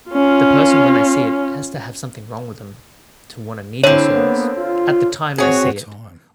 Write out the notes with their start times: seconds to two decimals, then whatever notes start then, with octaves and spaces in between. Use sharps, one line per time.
0.11 C#4 F4
3.84 D3 C4 E4 C#5
4.13 A#3 B3
4.58 F4
5.38 C4 F#4 G#4 C#5